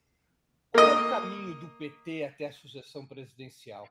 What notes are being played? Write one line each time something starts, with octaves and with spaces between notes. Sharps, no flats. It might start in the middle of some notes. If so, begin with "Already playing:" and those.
A#3 D#5